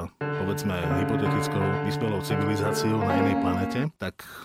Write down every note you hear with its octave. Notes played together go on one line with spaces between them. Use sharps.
D3
D3
C#3
D3
D3
D3
A3
A#3
C#4
A#3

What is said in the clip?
povedzme hypotetickou vyspelou civilizáciou na inej planete, tak